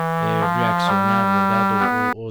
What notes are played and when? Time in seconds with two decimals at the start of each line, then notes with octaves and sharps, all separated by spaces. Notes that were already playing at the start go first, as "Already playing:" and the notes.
Already playing: E3
0.40 F3
0.87 G3
1.80 B3